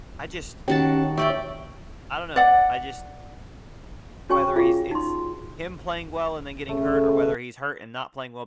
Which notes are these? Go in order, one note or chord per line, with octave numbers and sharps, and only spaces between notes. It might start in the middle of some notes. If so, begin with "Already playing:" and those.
D#3 C#4 F#4 G4 A5
G4 C#5 D5 E5 G5
D5 F#5
C#4 F#4 C#5 G5 G#5 C#6
F4 G#4 F5
D#4 C6
C#3 A3